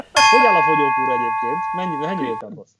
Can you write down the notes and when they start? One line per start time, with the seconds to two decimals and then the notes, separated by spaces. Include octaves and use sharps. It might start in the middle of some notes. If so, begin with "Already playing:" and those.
0.17 A5 C#6 G#6 A6 C7 D#7